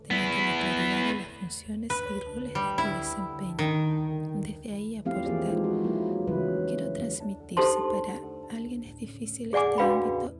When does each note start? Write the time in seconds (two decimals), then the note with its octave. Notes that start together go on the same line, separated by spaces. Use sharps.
0.11 B3 E4
1.90 B4
2.55 G3
2.78 E4
3.59 D#3
5.05 F3 A3 C4 E4 G4 F5
5.26 E3 F3 A#3 G4 G#4 D5
5.48 G#3 D#4 F4
5.64 F#4
5.84 F3 F#3 A#3 E4
6.27 C#3 E3 F#3 G3 E4 B4
7.57 D#4 G4 A4 C5 A5 C6
9.53 G#4 D5 F#5 G#5 D6
9.78 D4 F#4 B4 F5 G5 B5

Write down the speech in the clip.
teniendo la claridad de las funciones y roles de tu desempeño. Desde ahí aportar. Quiero transmitir si para alguien es difícil este ámbito,